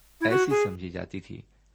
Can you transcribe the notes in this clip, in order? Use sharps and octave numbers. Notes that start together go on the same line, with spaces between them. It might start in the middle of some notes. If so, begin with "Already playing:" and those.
E4
F#4
G#4